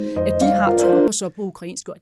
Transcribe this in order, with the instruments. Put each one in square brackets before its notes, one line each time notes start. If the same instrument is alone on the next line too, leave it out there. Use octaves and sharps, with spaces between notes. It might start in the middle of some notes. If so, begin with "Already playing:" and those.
Already playing: [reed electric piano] G#3 D#4 [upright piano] C5
[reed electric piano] F2 [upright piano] C5 D#5
[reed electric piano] G3 [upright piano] D5 F5
[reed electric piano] F4 [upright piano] A#4
[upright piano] D5
C5
[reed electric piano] D4